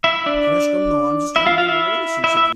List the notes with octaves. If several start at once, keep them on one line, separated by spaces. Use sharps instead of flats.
E4 E5
D4 D5
E4 E5
F4 F5
F4 F5
E4 E5
E4 E5
E5